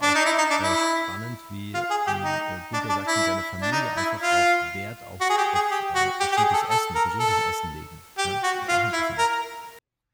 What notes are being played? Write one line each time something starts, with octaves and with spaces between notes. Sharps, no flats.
D4
D#4
E4
D#4
D4
E4
F4
G#4
G4
D#4
D4
D4
E4
D4
D#4
E4
F4
F#4
G#4
G4
G#4
G4
F#4
G4
G4
G#4
A4
A4
A#4
A4
G4
F#4
F4
E4
A#4